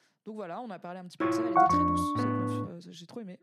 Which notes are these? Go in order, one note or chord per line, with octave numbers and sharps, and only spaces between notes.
E4 F4 C#5
F5 F#5 C#6
F2 D4 C#6
A2 B3